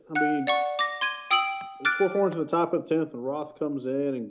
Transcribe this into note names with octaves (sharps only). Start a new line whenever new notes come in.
F#5 F#6
D5 F#5 C#6
D6 A#6
C6 G#6 D#7 G7
G5 D#6 E6 D7 F#7
D6 F6 F#6 A6 D7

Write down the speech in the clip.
I mean, they score four runs in the top of the tenth, and Roth comes in and